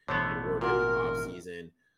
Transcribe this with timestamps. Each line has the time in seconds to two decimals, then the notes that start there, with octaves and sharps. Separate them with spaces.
0.08 A1 B2 D3 E3 A3 B3 C5 C#5
0.61 A#2 F4 F#4 A#4